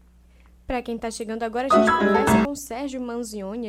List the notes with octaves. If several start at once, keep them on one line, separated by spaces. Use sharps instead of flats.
A3 F#4 E5 D#6
B5 E6 G#6
G3 G#3
A4
C2 A3